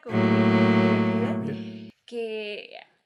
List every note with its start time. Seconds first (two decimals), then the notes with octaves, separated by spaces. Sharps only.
0.10 A2 F#3 A#3